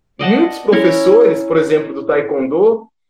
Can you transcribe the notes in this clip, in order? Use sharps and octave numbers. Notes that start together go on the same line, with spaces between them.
D5 D#5 F#5 A5
C#4 E4 A#4 C#5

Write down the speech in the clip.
muitos professores, por exemplo, do Taekwondo,